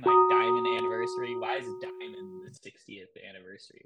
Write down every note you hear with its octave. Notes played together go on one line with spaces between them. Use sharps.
F#4 A#5 D#6